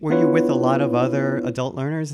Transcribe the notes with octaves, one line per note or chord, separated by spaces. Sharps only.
B3 D4 E4 F4 B4 C#5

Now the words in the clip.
were you with a lot of other adult learners